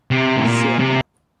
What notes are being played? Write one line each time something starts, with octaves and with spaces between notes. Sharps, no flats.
C3
A2
A#2
C3